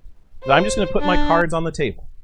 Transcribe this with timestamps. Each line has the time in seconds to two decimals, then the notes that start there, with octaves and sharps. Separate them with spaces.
0.44 C5
0.99 D4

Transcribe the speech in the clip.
that I'm just going to put my cards on the table.